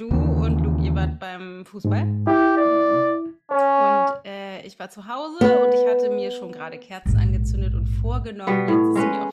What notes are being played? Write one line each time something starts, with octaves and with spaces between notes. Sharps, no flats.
D#2 C#3 E3 A#3
G#2 G#3
E4 G4
D5
C#4 C#5
B3
A#1 G#2
B2 G3 B3
A2
G#3 C#4 B4